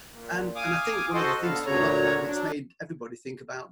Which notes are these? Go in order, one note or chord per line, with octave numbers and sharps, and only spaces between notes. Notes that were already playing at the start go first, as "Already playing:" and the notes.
A#2
F5 G#5 D6 D#6
F#4 A4 C5 D#5
D3 B3 A4 F5
D2 A#2 D3 F#3 C#5 A#5
F#3 D4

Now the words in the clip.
Um, and I think one of the things through lockdown, it's made everybody think about